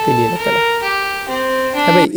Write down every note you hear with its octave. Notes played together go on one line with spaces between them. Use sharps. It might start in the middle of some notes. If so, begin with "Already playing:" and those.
Already playing: A4
A#4
G4
C4
D4